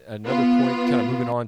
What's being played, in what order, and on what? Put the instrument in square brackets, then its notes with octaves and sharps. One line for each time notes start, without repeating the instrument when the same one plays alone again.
[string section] B3 F4